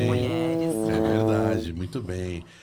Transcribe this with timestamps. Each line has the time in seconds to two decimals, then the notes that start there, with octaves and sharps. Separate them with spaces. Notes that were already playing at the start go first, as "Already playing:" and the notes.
Already playing: B2
0.30 E3
0.72 A2